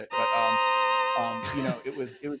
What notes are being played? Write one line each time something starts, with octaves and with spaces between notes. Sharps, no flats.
C5 A#5 D#6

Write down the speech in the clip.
it. But, um, um, you know, it was, it was